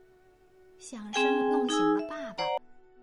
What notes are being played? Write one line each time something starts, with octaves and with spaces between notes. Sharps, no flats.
C4 G#4 G5 G#5
D#4 G#4 G#5 E6
E5
C5 D5 F#5 A#5